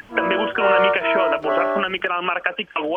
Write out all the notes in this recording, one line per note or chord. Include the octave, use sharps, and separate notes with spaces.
A#3 E4 B4 D5
F#4 A#4 D5
E4 A#4 E5
D4 G4 C#5 E5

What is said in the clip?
també busquen una mica això, de posar-se una mica en el mercat i que algú